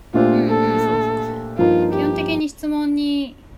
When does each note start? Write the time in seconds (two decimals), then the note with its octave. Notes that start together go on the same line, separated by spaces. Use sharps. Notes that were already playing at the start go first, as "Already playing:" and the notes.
0.14 A#2 A3 D4 F4 G4 C5
0.50 A4
1.58 G2 F3 A#3 D#4 F4
1.93 G4